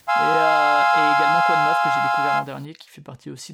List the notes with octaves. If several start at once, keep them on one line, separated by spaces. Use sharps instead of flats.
F5 G#5 C6 E6